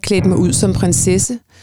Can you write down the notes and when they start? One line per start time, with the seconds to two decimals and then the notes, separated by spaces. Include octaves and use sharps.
0.18 E1 G2 A#2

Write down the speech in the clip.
klædte mig ud som prinsesse,